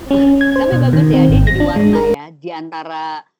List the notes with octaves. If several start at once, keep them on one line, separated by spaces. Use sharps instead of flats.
C#4
G#6
C5
B2
D#3
C4
G#1
A#6
D4
G#3
A#4